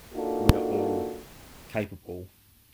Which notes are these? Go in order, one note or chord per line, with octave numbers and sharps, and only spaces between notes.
A#3 D4 D#4 F4 F#4 A4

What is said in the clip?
we are all capable